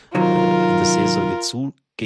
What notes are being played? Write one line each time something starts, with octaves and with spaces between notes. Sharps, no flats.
C3 D#3 F#3 F4 A#4